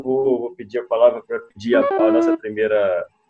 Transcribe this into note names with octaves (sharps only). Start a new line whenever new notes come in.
C#4
C#5
G4
E4